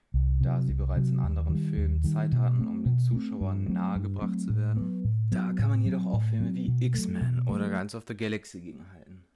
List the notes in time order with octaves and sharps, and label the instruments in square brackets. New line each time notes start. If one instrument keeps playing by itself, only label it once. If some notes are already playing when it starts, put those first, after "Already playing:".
[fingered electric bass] C2
C3 F#3
C2
C3 F#3
D#2
D#3 G3
D#2
D#3 G3
B2
A3 C4
B2
A3 C4
G2
F#3 A3 C4
G2
F#3 A3 C4
A2
F#3 B3
A2
F#3 B3
A2
F#3 C4
A2
F#3 C4
B2
F#3 A3
B2
F#3 A3